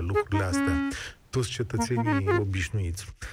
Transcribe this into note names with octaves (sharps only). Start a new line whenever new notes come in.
G#4
D#4
C#4
A#3
A#3
D#4
C#4
G#4
F4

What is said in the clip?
lucrurile astea. Toți cetățenii obișnuiți.